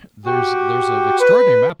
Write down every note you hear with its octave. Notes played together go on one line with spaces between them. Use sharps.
F#4 G4
B4